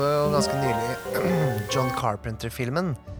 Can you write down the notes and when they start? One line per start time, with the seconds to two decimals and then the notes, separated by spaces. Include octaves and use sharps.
0.24 F2 G3 G#3 G4
0.40 C#5 D#5 F5 G5 A#5
0.63 F#4 A#4 C6
1.05 G3 G4 B4 C5 F#5
1.30 A#2 G#4 A6
1.69 C4 B4 C5 G5 C#6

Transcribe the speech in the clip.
jo ganske nylig John Carpenter-filmen